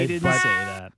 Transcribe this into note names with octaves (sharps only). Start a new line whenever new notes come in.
F#4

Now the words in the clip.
He didn't but say that.